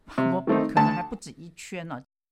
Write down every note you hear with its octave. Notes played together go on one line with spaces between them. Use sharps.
C3
D#3 A3 C4 D#4
D2 A5